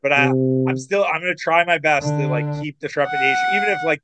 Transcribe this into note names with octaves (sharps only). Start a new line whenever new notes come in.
C3
D3 D4
F#5